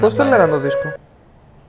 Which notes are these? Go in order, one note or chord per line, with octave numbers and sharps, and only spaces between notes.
B4
D5
C#5
B4
C#5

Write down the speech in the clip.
Πώς το bang. λέγανε το δίσκο;